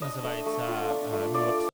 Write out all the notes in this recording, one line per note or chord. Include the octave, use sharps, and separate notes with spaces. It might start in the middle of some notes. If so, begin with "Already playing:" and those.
D4 D#5
A3
A3
F4
D4
A3
A3 D5